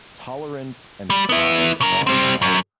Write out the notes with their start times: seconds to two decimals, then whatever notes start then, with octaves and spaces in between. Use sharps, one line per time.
1.10 G3
1.29 B3 E4
1.81 C#3 A#4
2.07 G3 C4
2.42 F#2